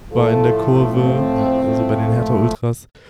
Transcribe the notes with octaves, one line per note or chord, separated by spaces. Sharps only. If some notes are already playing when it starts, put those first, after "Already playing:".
A2 F3 A3 A4
C4
A2 F3 A3